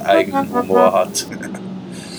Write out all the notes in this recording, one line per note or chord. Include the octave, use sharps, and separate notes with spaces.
E4
C#4
B3
B3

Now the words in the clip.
eigenen Humor hat.